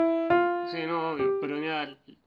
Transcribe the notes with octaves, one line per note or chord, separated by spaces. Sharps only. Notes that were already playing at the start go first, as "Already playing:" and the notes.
Already playing: E4
F4
G4